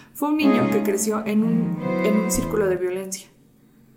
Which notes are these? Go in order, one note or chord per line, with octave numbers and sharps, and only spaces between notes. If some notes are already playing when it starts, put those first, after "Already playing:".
G#3 A3 C#4 D#4 F4 G#4
A3
D#3 F3 G#3
F#3 B3 E4 C5
E2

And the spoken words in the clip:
fue un niño que creció en un, en un círculo de violencia.